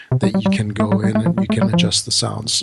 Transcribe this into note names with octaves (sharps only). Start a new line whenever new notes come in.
C3
G3
G3
G3
A3
G3
G3
A3
F3
G3
A3
G3
F3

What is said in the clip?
that you can go in and you can adjust the sounds.